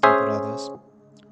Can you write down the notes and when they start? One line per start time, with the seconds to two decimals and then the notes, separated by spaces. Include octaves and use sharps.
0.03 C#4 G#4 C5 E5